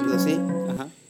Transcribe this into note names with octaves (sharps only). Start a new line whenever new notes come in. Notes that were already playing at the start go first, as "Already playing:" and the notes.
Already playing: C#4
F#3
F#3
F#3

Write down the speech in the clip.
pues sí. así. Ajá,